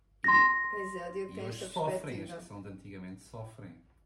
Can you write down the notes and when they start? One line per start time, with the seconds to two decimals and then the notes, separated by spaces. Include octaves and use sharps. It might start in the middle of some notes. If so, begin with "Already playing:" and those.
0.24 C6 A#6